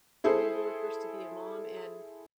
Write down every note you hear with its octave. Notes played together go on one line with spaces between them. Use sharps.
E4 G#4 A4 C5